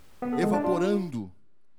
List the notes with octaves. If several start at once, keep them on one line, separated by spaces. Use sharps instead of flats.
B3
A4
G#3
D4
F4